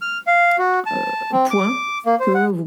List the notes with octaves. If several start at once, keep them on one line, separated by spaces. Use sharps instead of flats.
F6
F5
F#4
A5
C4
D6
A#3
C5
F#5